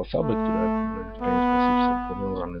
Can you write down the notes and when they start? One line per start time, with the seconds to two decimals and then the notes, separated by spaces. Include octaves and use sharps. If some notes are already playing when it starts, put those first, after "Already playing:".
0.21 A3
1.22 B3